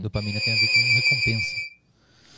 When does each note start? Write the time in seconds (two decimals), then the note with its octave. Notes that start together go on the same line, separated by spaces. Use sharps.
0.20 D7 D#7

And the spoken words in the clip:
Dopamina tem a ver com recompensa.